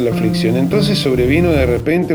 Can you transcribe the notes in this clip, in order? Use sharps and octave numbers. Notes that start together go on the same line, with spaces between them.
F3
D3
E1
D#2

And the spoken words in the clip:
la aflicción. Entonces sobrevino de repente